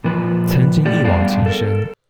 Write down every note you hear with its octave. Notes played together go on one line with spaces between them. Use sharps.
A#2 F3 B4
A3 G4 A4 D5
G3 B3 D4 D5 F5
A4 A#4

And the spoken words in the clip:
曾经一往情深，